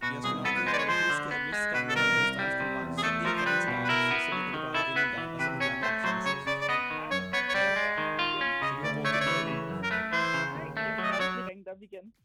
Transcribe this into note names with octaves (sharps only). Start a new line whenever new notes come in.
B2 F#4
C2 G#4
B3 A4
B4
G#3 C5
D5
C#5
F3 C5
D3
B3
G#3
B2 B4
A4
C2 A#4
C2
G3
C3
E2
G#4
A3 A4
F3 A#4
C5
G3 B4
B2
B4
E4 A#4
B3
F#3
D#3
E4 A4
B3 B4
E3
C3 B4
C#4 C#5
A3 C5
F#3 C5
C#3 C#5
C#3 D5
D5
B3 D#5
D#3
F#2 C#5
B3 C#5
C#5
G3 D5
G#3
D#3
F4
C#4
C#3 D#5
D2 D5
A3 C#5
D5
C#5
E3
C#3
F#2
A#4
A3 B4
E3 C5
C#3
D#2
A3
F#3 D#5
D5
F#3 C#5